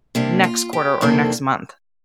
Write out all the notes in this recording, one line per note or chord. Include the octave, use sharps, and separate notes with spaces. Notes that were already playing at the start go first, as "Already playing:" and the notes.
C3 G3 A#3 D4
F4
G4
F2 C3 D#3 A#3 D4 A4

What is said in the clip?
next quarter or next month